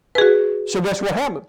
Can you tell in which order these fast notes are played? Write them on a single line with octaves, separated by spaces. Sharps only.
B4 G#4 F#4